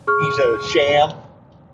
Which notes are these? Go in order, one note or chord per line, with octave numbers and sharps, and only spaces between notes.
G#4 C#6 F6